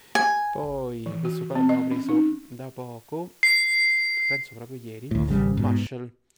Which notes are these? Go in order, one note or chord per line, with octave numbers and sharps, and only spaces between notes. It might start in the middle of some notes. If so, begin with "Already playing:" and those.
G#5
E3
F#4
C4
D#5
C#4
D#4
C7
D2 A2
G#1 C#3 G3
G#2 B2